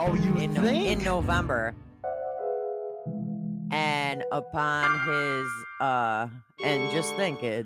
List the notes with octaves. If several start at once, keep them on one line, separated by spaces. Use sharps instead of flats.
D3 D#3 G#3
F#3 A3 A#3
G#1
D2 G2 B2 D3
C5 D5 E5 F#5
G#4 B4 E5 F5
C3 E3 G#3
B4 F#5
D6 F6 G6 C7
D3 G3 G#3 C#6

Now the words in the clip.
Oh, you in, think? in November. And upon his, uh, and just think, uh,